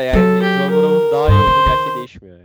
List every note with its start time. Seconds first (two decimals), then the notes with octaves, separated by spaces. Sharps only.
0.13 F#3 A4
0.42 G4
0.70 A#4
1.28 G2 C5
1.47 D#3
1.66 D#3